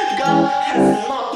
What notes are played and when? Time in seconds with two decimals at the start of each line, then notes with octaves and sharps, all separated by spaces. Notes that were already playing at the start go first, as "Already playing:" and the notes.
Already playing: G5 G#5
0.10 G5
0.21 G5
0.25 E3 G#3 C#4 E4 G#5
0.73 D3 G3 C4 E4